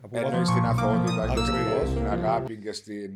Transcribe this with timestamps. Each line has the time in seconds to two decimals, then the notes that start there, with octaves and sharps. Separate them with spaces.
0.18 A#3
0.34 F3
0.48 A#2 C#6
0.63 B1
0.78 A#3 D6
0.93 F3
1.07 A#2 D#6
1.23 B1
1.37 A#3 E6
1.52 F3
1.67 C3
1.82 C2
1.96 A#3
2.11 F3
2.27 C3